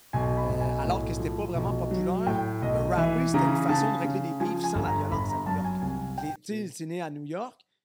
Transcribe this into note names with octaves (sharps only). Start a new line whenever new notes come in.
B1 G#5
B5
B1
G#5
A2
F3
B1
F#3
A2 G5
B1 D#5
E3 E5
C#3 A#5
C#3 A5
C#3
F3 G#5
G#5
G1
A#5
G1 B5
A#5
F#2 A5
G#5
C2 G#5
G5